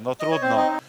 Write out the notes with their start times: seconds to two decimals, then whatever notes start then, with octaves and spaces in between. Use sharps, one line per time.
0.20 D#5
0.31 C#5
0.42 C4 C5
0.57 D#4 D#5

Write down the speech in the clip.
No trudno